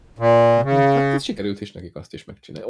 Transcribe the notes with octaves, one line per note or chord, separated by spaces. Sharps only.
A#2
C#3